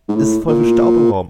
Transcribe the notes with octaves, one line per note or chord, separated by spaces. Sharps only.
G#2
A2
A#2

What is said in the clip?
ist voll viel Staub im Raum.